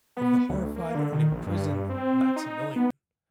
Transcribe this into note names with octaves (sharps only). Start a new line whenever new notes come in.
B3
D2
A#3
D3
D#3
A#1
G2
C4
D#4
B3